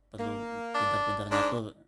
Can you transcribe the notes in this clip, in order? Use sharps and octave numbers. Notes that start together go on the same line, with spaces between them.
A#3
D4
G#2 D4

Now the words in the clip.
perlu pintar-pintar ngatur